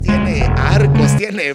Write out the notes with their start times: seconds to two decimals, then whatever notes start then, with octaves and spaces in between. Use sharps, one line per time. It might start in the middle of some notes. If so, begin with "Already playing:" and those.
Already playing: E1
0.08 D2 G#3
0.40 E1
0.72 C#3
0.94 A3
1.03 G#3